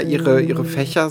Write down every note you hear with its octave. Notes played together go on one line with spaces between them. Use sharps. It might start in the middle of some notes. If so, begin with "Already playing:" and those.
E3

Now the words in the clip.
ihre, ihre Fächer